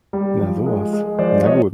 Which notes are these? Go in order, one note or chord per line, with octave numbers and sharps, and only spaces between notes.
G3
F3
G#3
G#3
F3 C5 D5
F3 C#5 D#5